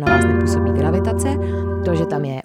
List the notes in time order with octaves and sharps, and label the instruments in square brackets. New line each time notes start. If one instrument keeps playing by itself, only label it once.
[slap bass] F2 G#2 [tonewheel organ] G3 [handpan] A#3 F#4 [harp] F4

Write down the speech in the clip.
na vás nepůsobí gravitace, to, že tam je